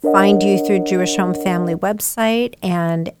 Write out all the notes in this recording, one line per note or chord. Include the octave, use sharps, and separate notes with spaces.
D4 A#4 C#5 D#5 F#5